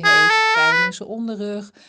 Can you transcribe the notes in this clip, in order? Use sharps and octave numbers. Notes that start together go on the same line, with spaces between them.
G#4
A4
A#4
B4